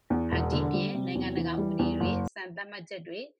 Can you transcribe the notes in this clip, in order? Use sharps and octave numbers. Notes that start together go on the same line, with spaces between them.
E2
E1
D3
G3
C3
E2
E3
G3
E2
F#1